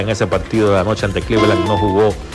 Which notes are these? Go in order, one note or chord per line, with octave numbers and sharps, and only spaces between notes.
E4 F4 C5
A5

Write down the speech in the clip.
En ese partido de la noche ante Cleveland no jugó